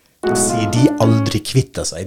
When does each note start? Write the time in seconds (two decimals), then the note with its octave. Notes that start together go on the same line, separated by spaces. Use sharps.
0.23 B1 A2 G#3 F#4
0.50 F4
0.76 D4
1.03 C#4